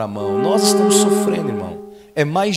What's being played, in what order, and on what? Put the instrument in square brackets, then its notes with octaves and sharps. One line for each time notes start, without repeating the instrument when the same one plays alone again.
[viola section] G#3 G4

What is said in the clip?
a mão. Nós estamos sofrendo, irmão. É mais